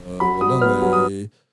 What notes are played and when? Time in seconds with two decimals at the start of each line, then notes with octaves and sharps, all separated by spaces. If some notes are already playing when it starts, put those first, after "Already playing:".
0.20 F#3 B5
0.41 F#3 D#6
0.61 B3 F6
0.82 F#3
0.93 D#6